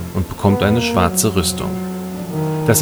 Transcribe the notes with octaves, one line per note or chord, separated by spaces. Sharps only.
B3
A#3
F#3
D#3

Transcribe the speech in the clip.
und bekommt eine schwarze Rüstung. Das